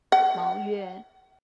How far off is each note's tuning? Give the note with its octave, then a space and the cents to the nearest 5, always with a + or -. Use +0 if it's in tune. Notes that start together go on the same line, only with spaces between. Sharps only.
F#5 +40